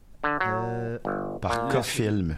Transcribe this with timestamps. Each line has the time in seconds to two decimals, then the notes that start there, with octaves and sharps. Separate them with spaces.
0.24 D3
0.40 F#3
1.05 G1
1.49 A#2